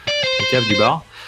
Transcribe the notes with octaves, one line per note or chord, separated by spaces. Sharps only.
D5
C5
C5
C5
C5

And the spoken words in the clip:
des caves du bar.